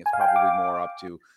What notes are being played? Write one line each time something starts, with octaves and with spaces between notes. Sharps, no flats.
G#5
F5
G5
F5
D6